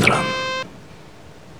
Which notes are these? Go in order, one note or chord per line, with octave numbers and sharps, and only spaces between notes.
C5